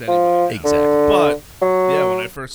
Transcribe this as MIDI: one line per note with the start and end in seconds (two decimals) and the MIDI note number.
0.08 0.46 53
0.65 1.32 50
1.62 2.21 54